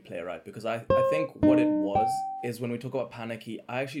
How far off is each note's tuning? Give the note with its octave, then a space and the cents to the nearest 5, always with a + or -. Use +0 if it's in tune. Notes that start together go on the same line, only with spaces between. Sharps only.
C5 +35
D#4 -40
G5 -20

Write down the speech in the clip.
play, right? Because I, I think what it was is when we talk about panicky, I actually